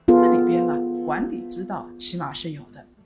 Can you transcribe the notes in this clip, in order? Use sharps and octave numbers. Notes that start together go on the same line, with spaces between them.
B3 F4 G#4 A4 B4